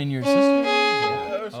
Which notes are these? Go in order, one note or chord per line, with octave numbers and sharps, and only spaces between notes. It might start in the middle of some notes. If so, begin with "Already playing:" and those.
C#4
G#4